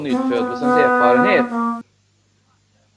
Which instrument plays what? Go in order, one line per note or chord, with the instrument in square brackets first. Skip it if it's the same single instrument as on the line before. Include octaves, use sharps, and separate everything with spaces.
[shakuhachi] B3
C4
C4
B3
B3
A#3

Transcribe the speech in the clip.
nyttfödelsens erfarenhet.